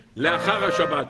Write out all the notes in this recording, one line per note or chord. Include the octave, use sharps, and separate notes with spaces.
A#2 F3 C5 D#5
A#4 D5
C5 D#5
C5 D#5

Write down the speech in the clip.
לאחר השבת.